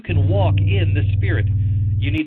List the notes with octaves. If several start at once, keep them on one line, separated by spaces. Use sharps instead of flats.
D#1 G2